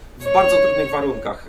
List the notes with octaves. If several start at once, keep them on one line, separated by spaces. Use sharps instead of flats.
C#5